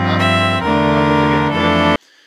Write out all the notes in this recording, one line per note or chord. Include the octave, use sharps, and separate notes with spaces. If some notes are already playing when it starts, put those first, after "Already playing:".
Already playing: G2 F3 C4
E5
E2 D3 A3 D4 A#4
F2 E3 A3 D4 A4